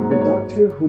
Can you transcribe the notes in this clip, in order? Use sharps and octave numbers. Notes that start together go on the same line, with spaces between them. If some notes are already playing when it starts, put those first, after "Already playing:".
Already playing: G#2 F#3 A#3
C#5
C#5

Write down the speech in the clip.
the doctor who